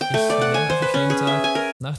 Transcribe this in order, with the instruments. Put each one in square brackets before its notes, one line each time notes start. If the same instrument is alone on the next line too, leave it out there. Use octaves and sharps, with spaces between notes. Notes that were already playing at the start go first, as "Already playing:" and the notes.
[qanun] G5
A3
D5
F#5
G#5
C5
B4
C#4
G#4
E5
G#5
A#4